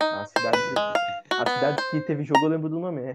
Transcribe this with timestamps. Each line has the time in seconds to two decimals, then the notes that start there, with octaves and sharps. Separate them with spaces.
0.01 D#4
0.36 C5
0.53 B4
0.76 G#3
0.95 F5
1.31 F#4
1.46 B3
1.78 C5
2.35 A#5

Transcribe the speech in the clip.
As cidades, as cidades que teve jogo eu lembro do nome, né?